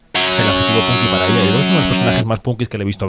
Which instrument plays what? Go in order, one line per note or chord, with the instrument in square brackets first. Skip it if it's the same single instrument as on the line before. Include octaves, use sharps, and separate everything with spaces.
[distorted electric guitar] F#2 F#3